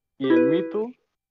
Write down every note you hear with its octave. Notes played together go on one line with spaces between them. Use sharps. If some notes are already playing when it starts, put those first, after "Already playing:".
G4
E4
B4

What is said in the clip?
Y el mito,